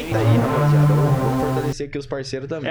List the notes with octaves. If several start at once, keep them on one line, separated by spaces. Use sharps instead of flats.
A2
A#2
C3
D3
D3
C3